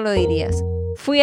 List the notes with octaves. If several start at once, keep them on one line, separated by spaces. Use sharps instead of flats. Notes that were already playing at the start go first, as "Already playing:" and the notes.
F2 A#4
F2